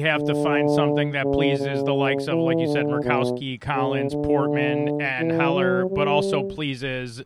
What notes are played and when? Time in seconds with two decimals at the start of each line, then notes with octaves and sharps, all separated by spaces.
0.15 D3
1.23 C#3
1.59 C#3
2.31 E3
2.66 D3
3.03 B2
3.75 C#3
4.11 D3
5.19 E3
5.54 F#3
5.90 G3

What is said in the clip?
have to find something that pleases the likes of, like you said, Murkowski, Collins, Portman, and Heller, but also pleases